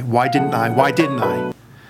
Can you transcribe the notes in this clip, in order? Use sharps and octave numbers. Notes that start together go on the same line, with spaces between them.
F5
C#3 F3 A3 F#5
B4
C#5
B2 F#3 A3 D4 B4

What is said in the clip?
Why didn't I? Why didn't I?